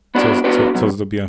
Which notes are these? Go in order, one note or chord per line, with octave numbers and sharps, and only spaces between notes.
B3 D4 F#4 B4 D5
B3 D4 F#4 B4 D5
B2 F#3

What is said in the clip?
co, co, co zrobiłem